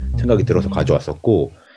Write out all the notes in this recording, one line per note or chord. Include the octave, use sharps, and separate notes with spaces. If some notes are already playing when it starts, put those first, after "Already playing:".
Already playing: C2
A#2
C3
G3
C3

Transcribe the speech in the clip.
생각이 들어서 가져왔었고